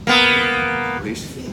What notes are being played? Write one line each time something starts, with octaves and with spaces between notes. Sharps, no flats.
A#3 B3